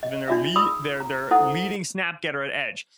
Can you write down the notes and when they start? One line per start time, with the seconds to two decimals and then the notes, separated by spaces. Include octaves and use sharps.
0.03 D#5
0.28 D4 D#4 F4 D5 E5
0.56 G#4 D5 B5 D#6 E6
1.00 A#5
1.31 D#4 E4 A4 C5 F#5 D#6